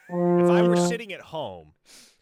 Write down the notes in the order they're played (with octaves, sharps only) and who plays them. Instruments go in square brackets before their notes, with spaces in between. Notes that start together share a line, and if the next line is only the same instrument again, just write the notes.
[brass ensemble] F3